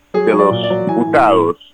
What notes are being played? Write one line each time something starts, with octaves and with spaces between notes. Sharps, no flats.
F#3 G#4
F#3
D5
A#2
D5
F#3
E3 G#5
A2
A2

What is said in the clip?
de los diputados